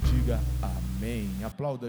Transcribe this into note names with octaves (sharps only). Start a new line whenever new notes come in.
B1 D3